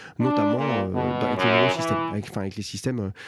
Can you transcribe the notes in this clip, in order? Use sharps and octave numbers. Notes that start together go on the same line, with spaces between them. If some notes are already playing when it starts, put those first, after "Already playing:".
D4
A#2
B2
F#2
E3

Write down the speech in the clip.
notamment euh, avec les nouveaux systèmes, avec, enfin avec les systèmes